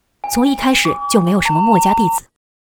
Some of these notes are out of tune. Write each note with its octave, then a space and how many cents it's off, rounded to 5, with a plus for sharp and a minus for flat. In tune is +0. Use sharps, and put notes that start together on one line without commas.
G#5 -35
D6 -45
A#5 -40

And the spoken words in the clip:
从一开始就没有什么墨家弟子。”